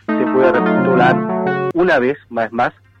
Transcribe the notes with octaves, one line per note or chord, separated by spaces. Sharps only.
A3 D#4
A3
A3 F4
D#4
F#3
F4
C3
D#3
A3
F#3
C#3 F#4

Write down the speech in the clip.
se puede repostular una vez, más más.